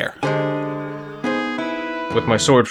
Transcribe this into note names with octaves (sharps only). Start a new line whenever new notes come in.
D3 G#3 G4 C5 G#5
B3 D#4 G#4 C5
E4 B4
E2 D3